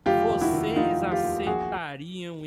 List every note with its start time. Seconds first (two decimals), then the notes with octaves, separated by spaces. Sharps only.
0.06 F1 F4 G4
0.29 D#2
0.41 E4 F#4
0.53 D#3
0.76 F1 D#4 F4
0.99 F1
1.11 F4 G4
1.23 D#2
1.46 A#1 F#4 G#4